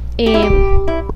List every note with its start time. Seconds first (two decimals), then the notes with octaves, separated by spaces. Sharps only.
0.26 G4
0.34 E4
0.42 G4
0.88 E4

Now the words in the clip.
eh,